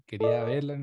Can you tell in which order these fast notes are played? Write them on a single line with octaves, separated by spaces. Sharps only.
A4 D5 D#5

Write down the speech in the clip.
quería verla en